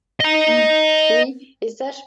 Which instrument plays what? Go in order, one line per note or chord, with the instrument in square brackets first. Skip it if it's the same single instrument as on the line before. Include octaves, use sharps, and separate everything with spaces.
[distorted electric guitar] D#5 A#5